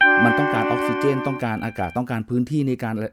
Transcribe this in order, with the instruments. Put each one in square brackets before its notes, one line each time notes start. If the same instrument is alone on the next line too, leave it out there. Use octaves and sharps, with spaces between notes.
[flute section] D4 F#4 C6 [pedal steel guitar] G5